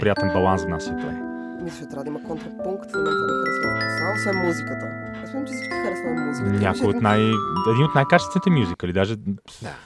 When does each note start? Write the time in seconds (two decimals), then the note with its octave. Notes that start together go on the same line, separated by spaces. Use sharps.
0.16 D4 G6
0.51 G3
0.86 B3
1.21 E4
1.55 E4
1.90 B3
2.24 A3
2.59 D5
2.94 G3 F6
3.06 E6
3.11 F6
3.28 C4 E6
3.46 B6
3.63 A2 B6
3.81 A6
3.98 A2 B6
4.16 B6
4.33 B3 B6
4.67 E5
5.02 A3
5.37 C4
5.53 C7
5.62 B6
5.71 F4 A6
6.06 B3
6.17 F6
6.41 G3
6.75 B3
7.10 G3 E6
7.33 D6
7.45 F4
7.56 B5
7.79 D4
8.14 D5
8.49 B3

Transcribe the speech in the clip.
приятен баланс внася той. Мисля, че трябва да има контрапункт. На мен това ми харесва в коса, освен музиката. Аз мисля, че всички харесваме музиката. Някой един- от най... Един от най-качествените мюзикали, даже Да.